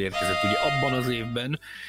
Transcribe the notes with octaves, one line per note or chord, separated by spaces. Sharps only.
D#5 F5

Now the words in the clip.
érkezett. Ugye abban az évben,